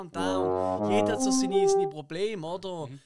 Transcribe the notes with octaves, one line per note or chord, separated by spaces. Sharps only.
F#2
G#2
C4
G4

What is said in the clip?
und da. Und jeder hat so seine, seine Probleme, oder?